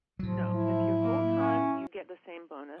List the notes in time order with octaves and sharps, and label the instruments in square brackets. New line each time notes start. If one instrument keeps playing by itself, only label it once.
[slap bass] A2 F#3 [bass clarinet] F3
[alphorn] E4
[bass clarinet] A#3
C#4